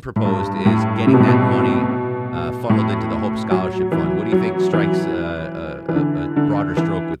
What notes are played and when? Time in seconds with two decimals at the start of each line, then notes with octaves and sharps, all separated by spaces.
0.16 A2
0.25 G2
0.65 A2
1.07 C3
1.13 B2
1.20 A2
1.28 B2
2.70 A2
3.51 F#3
3.92 E3
4.32 F#3
4.73 E3
5.89 E3
5.95 D3
6.36 D3
6.77 E3